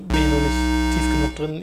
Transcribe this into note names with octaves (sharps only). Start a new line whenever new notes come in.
B1 D#4